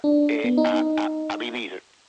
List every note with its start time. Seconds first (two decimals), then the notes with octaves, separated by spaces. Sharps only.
0.04 D4
0.44 B3
0.58 D#4